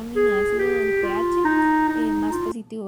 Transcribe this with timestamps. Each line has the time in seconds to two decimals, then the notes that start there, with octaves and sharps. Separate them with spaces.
0.16 G#4
0.59 G4
1.03 F4
1.45 D#4
1.88 D#4
2.31 F4